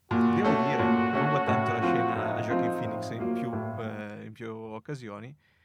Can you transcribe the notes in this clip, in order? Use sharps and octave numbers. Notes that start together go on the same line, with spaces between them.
A#2 F#4
A3 C#4 A4
A#2
A3 C#4 A4
A2
F3 C4 F4
A2 D#4
F3 C4 F4
A2
F#3 A#3 F4
A2